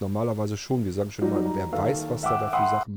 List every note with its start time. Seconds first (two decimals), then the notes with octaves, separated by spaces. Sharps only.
1.21 F#3 G3 D#4
1.45 A#5
1.72 D#2 A4 F5 E6
2.23 E5 F#5 G5 D6 E6
2.53 F#5 G5 B5 C6 D#6 E6